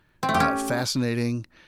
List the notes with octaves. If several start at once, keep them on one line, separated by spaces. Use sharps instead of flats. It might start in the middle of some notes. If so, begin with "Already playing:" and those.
C4
A3
G4
C#4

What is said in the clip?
uh, fascinating,